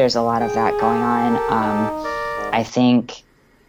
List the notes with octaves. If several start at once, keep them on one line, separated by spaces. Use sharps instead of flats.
G#4 G5
G4 A4
A#4
D#4
A#4 D5
G#2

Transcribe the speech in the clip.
there's a lot of that going on. Um, I think